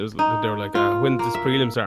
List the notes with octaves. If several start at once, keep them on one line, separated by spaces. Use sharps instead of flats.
D#4
F4
A#3
E5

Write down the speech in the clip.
Was, they were like, uh, "When's this prelim start?